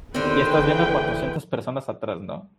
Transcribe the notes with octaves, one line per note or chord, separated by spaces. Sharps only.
D#2 D3 C4 G#4 B4 G5
F#1 E3